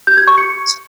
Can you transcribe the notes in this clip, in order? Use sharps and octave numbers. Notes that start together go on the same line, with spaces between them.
G6
G#6
C#6
C#7